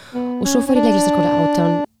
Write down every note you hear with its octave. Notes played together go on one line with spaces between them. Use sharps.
B3
C#4
C#4
D4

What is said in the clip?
og svo fór ég í leiklistaskóla átján